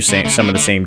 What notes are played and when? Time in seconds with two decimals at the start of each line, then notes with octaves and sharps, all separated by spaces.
0.09 C#3 G#3
0.24 C#3 A3
0.39 C#3 A#3
0.54 D3 A3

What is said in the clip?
sa- some of the same